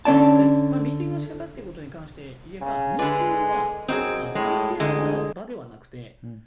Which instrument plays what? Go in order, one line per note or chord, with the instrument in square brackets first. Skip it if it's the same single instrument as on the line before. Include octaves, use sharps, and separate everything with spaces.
[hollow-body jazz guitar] D3 C#4 D5 A5
[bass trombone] C#3
[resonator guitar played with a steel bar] D3 B4 [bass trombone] G#3 [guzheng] D5
[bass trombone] F#2 [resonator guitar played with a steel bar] C4 [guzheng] D#4 F#4 G#4
[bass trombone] A2 [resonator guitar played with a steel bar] G#3
[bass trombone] A1 [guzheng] D3 D#4 [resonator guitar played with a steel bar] G#3